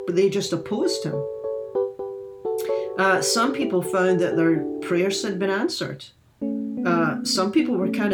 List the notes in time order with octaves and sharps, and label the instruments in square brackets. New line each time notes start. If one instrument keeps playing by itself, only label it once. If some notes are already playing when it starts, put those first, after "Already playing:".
Already playing: [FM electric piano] G4 B4
A4 C#5
A4 C#5
A4 C#5
G4 B4
G4 B4
F#4 A4
A4 C#5
G4 B4
E4 G4
F#4 A4
F#4 A4
E4 G4
D4 F#4
A3 C#4
B3
A3
A3
B3
A3 C#4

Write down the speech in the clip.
they just opposed him. Uh, some people found that their prayers had been answered. Uh, some people were kind